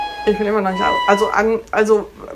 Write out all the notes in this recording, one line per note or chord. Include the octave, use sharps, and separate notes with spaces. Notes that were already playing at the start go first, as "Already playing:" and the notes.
Already playing: G#5
B5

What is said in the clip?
Ich bin immer noch nicht. Also, an, also